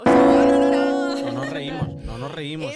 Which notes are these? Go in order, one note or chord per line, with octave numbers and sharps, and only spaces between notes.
B3 C#4 E4 F4 B4